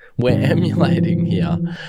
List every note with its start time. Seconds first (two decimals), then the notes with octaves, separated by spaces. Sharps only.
0.28 G#2 C3 D#3
0.77 E3 F3